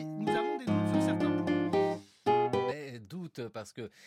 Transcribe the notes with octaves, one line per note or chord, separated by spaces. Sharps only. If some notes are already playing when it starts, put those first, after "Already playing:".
Already playing: D#3
F4 G#4
G#2 F3
C4 D#4
D4 F4
D4 F4
D#4 G4
B2 F4 G#4
G4 B4